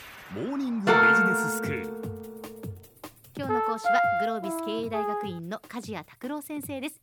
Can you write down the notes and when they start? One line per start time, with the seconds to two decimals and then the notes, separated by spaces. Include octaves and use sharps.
0.87 A3 A#3 F#4 A4 A#4
3.49 A4
3.85 F5
4.42 E4
4.94 G#4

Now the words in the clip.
モーニングビジネススクール。今日の講師はグロービス経営大学院の梶谷拓郎先生です。